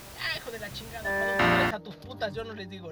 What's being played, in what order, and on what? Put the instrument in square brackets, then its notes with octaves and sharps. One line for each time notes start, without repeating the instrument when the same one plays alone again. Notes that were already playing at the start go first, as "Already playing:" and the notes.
[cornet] G3 [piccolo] A6
[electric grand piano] A#1 [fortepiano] F2